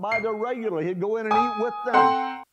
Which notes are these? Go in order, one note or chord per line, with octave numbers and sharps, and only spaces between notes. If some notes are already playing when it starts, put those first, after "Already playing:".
C7
G#5 D#6
C4 A4 F#5 A#5 C6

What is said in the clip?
by there regularly. He'd go in and eat with them